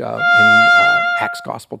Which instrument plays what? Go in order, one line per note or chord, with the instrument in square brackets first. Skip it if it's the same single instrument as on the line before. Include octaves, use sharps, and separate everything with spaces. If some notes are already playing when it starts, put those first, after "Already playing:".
[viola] F5